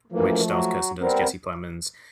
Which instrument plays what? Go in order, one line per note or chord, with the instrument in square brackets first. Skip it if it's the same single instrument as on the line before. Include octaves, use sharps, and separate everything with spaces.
[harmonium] F#2 E3 A#3 [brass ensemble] F3 A3
[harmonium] F#3 F#4
[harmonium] G3 B3 A#4 [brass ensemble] C4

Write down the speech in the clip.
which stars Kirsten Dunst, Jesse Plemons,